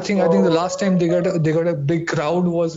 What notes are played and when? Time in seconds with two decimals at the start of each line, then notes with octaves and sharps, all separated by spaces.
0.16 E3 C5
0.27 B4
0.37 A#4
0.48 B4
0.62 C#5
1.09 D#5
1.22 D5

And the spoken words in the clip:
think I think the last time they got a, they got a big crowd was